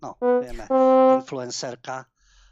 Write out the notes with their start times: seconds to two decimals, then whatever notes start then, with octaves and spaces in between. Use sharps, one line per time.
0.22 B3
0.71 C4